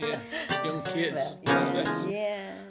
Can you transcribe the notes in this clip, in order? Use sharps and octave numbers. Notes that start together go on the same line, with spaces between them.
A#3
C3 G4 D5 G5
F#3
C#3 F3 A#3 B3 C#4 D#4
F3 G#3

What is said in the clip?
Yeah, young kids. Oh, yeah that's yeah